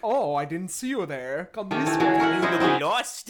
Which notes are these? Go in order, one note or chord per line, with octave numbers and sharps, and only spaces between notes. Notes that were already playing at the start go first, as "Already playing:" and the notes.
D#3 A3 G4
E3 A3
E3 G#3 F#4
A#4 C#5 E5 F#5
E4 C5 C#5 D#5
C4 D#4 F#4 G#4